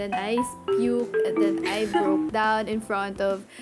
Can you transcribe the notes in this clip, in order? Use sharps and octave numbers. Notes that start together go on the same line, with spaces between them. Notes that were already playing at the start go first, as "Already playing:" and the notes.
F#5
B5
G4
A4
E4
G#5
D#4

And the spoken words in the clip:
then I puke and then I broke down in front of